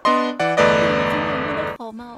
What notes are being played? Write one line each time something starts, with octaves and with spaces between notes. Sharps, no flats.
B3 D4 D5 D#5 C6
E3 D5 F#5
G1 E2 A3 B4 D5 D#5